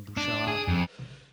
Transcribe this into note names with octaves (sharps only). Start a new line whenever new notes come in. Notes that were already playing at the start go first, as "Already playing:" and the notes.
D4
G#4
F2